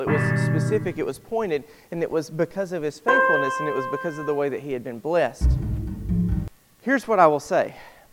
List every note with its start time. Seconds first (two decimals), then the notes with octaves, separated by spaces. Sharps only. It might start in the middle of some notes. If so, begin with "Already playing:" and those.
0.07 G#2 B2 D#3 G3
3.08 C5
5.41 B1 D3
5.58 G1 G#2
5.87 G1
6.09 G#1 F3
6.28 G2 D#3